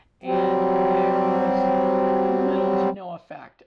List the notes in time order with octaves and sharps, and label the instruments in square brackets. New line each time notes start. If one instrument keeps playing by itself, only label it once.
[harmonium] F#3 G3 C4